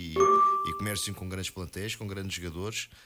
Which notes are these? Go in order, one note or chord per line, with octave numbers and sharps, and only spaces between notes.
G4 D6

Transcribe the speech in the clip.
e, e comércio com grandes plantéis, com grandes jogadores,